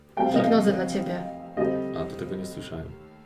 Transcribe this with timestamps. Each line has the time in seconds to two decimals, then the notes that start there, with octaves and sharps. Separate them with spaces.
0.17 C3 G3 C4 G5
0.26 F5
0.36 D#5
0.44 F5
1.57 D3 G3 C4 D#5